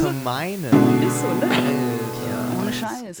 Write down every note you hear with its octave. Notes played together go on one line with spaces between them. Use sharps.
B2 D3 G#3 D4 E4 F#4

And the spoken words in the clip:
zu meinen. Ist so, ne? Alter. Ja. Ohne das ist- Scheiß.